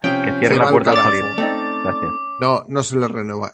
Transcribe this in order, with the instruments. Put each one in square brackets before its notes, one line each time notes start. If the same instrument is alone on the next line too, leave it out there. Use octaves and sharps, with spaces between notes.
[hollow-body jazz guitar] C3 F3 [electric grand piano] C#4 [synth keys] G5
[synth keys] D5 A6 [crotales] D6
[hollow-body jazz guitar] A3 C4 D#4